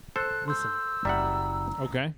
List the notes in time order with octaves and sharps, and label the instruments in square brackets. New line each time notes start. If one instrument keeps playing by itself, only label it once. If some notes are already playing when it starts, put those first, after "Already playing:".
[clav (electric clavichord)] A4 C5 [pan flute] F#6
[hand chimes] C6 G6 [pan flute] E6
[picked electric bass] F#1 [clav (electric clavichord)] G3 E5 F#5 [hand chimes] A#5